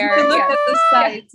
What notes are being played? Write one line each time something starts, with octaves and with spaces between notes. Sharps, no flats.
D5
C#5
D5
E5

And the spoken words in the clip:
You could look yes. at the site.